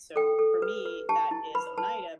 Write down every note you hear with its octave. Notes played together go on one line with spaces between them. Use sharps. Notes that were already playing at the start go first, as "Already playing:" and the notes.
A4 G5
A4
B4
B4
G4 A5
E4
B4 B5
B4 A5